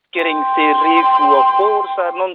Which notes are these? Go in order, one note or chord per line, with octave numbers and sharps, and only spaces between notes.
G5 C6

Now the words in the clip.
querem ser rico à força, não